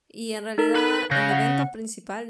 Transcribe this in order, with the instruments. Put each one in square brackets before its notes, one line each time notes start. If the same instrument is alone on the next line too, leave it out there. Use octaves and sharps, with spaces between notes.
[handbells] D#4 A4 A#4
[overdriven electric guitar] B4 B5
[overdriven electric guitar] C#3 [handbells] F#6 G6 A#6
[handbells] F#5